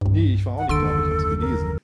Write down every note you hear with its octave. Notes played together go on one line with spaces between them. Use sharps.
C2 G2
F#5
F#1 D#2 D3 A4 C6 E6 D7
A#4